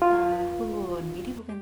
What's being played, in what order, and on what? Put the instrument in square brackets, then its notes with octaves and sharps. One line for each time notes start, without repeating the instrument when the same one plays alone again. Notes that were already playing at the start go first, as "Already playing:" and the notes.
[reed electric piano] F4